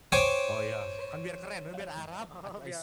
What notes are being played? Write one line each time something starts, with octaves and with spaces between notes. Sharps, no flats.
C5 C#5 G5 G#5 D6